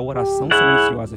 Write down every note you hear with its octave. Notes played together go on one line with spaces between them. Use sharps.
G4
E4 G#4 C#5 F#5